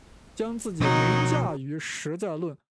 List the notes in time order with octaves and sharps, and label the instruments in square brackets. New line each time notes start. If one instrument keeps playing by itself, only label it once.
[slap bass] B2 F3 C4 [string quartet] D#3 F#3 D#4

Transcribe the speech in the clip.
将自己凌驾于实在论